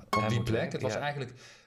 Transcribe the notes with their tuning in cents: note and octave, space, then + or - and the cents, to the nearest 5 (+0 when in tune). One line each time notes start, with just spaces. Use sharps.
C#6 -25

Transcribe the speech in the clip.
op Hij die plek. Het was eigenlijk,